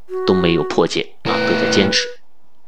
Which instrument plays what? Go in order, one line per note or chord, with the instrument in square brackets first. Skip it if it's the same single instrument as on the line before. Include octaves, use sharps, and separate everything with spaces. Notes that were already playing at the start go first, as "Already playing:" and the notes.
[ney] F#4
[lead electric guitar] A2 A#4 [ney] B4